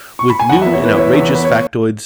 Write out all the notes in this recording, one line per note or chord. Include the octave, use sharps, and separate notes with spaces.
C#6
B5
G#5
E2 F#5
E5
B3
C#5
E3 B4
E4 C#5
E2
B3
B4
C#5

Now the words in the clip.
with new and outrageous factoids